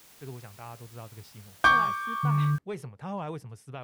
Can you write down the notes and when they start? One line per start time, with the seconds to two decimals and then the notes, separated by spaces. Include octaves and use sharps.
1.64 C#6 D6 G6
2.23 D3